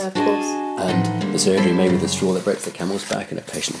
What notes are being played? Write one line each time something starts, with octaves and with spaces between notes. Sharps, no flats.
D4 F#4 G#4 D#5 G#5 A5
A2 E3 F3 D#4 F#5
D3 G3 G#3 A#3
G3 E4 G4 A4 C5 F5
F#2 C#3